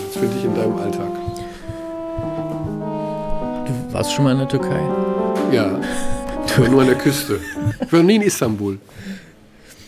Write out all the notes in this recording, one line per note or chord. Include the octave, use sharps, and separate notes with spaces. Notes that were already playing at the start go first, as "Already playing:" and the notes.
Already playing: G4
G3
F3 F4
E4
D#3
D#3
D#3
G#3
A3 D#4
B3
D4
C#4
F#3 C4
G3
A3
D4
C#4
B3 C#4
D4
D#4
D#4
D4
D4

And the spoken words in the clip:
Jetzt finde ich in deinem Alltag. Du warst schon mal in der Türkei? Ja, aber nur an der Küste. Ich war nie in Istanbul.